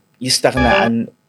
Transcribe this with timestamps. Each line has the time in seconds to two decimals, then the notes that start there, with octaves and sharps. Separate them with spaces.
0.57 C#2 D5 G#5
0.71 G3